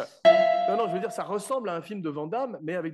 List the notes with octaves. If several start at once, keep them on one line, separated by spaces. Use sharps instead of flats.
E5 F5